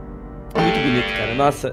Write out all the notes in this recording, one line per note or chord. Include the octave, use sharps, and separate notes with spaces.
G2 A3 G4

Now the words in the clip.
É muito bonito, cara. Nossa.